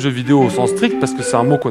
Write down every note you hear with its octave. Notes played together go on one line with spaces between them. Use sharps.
D4
F#3
G4
C4
B4